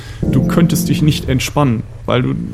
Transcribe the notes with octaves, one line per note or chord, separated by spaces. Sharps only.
D#3 F3 G3 A3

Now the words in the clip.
du könntest dich nicht entspannen, weil du